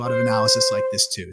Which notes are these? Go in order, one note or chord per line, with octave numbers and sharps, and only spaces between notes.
C5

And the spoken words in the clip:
lot of analysis like this too.